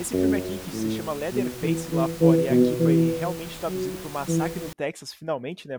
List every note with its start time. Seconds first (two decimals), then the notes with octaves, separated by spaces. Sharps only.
0.13 F#2
0.73 A2
1.32 B2
1.62 E3
1.92 E3
2.21 E3
2.50 B2
2.80 E3
3.68 F#3
4.28 E3